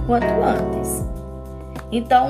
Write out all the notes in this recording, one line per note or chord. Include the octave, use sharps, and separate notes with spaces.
A2 C3 F#3 G#3 F#4 G4 A#5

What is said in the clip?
quanto antes. Então,